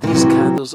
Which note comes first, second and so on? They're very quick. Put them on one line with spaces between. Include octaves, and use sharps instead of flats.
D#3 E3 C3 F#3